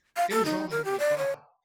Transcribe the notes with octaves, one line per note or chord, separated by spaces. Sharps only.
F5
A4
D#4
A#4
G4
D5
C#5